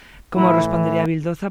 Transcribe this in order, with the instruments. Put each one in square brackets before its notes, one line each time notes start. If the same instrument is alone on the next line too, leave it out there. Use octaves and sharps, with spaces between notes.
[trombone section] A2 E3 E4